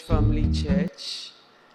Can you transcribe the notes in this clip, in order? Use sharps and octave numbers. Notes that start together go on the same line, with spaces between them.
D1 A1 G#2
A#2
D#2 G3
E3 F3 G3